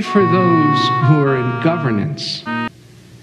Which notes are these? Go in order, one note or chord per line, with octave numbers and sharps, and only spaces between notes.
F#4
A#2
C3
F4
A#3
A#2
A#2 D#4